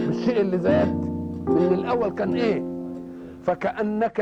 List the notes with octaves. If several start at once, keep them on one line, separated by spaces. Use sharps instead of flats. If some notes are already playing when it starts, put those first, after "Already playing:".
Already playing: F3 A#3 D#4 G#4
F2 D#3 A#3 D4
F3 C4 G4
F3 C4 D#4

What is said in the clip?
بالشيء اللي زاد. إن الأول كان إيه؟ فكأنك